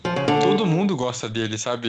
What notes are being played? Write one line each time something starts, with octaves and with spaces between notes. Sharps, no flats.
F3
C#3
D3